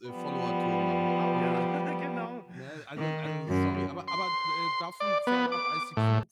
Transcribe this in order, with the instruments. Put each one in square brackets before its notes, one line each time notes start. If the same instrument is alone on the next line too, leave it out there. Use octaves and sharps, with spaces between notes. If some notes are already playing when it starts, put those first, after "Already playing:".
[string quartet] F3 G3 B3
[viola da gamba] D#3
F#2
[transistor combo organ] C6
D5
B3
D6
A2